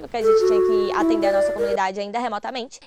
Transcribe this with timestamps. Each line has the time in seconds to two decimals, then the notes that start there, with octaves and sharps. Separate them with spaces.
0.23 A4
0.41 F#4
0.99 E4
1.22 D5
1.58 A#4